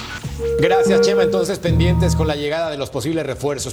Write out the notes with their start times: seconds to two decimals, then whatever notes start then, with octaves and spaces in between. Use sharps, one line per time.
0.39 A#4
0.86 G3
1.67 D#2 A#2 E3 D#4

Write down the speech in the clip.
Gracias, Chema. Entonces, pendientes con la llegada de los posibles refuerzos.